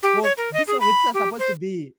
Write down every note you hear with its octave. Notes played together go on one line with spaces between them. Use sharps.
G4
C#5
A#4
D#5
G#4
B5
G4
C5